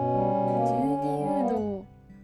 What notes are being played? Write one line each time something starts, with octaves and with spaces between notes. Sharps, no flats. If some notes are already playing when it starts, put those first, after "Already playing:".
Already playing: B2 C#4
G3
B2
A#3
D3
D3
G3 C#4
A#3 B3
A#3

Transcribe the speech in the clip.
12誘導